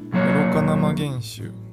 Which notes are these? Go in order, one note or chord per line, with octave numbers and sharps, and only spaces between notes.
B1 F#3 A#3 C#5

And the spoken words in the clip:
室岡生原酒